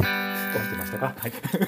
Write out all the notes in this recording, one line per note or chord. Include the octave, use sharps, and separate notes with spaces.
G3 B3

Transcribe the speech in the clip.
起きてましたか？はい。